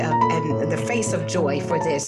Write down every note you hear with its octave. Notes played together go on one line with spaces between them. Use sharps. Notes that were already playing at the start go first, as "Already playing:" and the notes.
Already playing: A#2
A#5
A3 B5
A2
A2
A2
F#3
A2
A#5
A5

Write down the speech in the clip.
of and the face of joy for this.